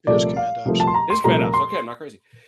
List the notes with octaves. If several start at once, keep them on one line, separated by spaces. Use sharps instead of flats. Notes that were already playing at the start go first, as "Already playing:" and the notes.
C2 A#2 F3 A3 D5
F5
C2 A#2 F3 A3
A5
C6
A#5
C6
C2 A#2 F3 A3 A#5
C6